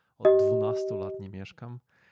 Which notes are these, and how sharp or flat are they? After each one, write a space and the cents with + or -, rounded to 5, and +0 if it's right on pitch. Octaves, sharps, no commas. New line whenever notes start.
G4 -25 D#5 +5